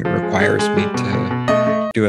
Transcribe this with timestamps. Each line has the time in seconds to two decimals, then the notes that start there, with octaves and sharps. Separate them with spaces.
0.05 F3
0.22 G#3
0.40 G#3
0.59 G#3
0.77 G3
0.94 B2
1.13 B2
1.31 B2
1.48 A3 D#5
1.67 A3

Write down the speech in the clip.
requires me to do